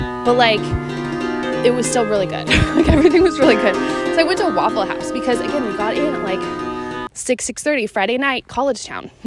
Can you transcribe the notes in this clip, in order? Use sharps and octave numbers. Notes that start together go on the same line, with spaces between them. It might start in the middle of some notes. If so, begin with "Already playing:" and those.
Already playing: B2 B3
D3 D#4
D3 F4
B3 G4
F4
D#4
F4
B2 D#4 G4
C5
D#3 G4 B4
D4 G#4 C5
D#3
G#3 D#4 G4
G#3
G#3 D#4
C3 F4 G#4
C3 D#4 G4
D#4 G4
D4 F4
D4 D#4
C3
D#4
B2 F4
D#4 G4
B2
G4
F4 G#4
F3 F4 G#4
B3 F4
D#4
B2
B3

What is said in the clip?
but like, it was still really good. like everything was really good. So I went to a Waffle House because again, we got in at like 6 6:30 Friday night, college town.